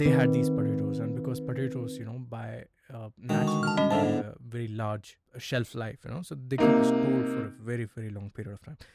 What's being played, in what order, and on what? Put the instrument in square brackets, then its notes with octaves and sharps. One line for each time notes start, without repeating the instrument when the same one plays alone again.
[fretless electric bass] D#3 [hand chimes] C4 B4
[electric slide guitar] D3 G#3 F#4 [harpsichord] D#3
[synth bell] C#6
A5 F6
G3 C#4 D#5
[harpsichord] G#2 D3 [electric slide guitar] A#4 E5 A5
[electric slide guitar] B3 E4
[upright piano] C3 A#3 D#4